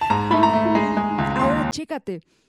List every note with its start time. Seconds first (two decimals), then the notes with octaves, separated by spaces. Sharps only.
0.01 A5
0.10 G#2 A#5
0.31 A3 B5
0.43 A#5
0.53 A3
0.75 G#3
0.97 G#3
1.18 C#2
1.39 D#2 C6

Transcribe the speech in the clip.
me dicen que Ahora, chécate.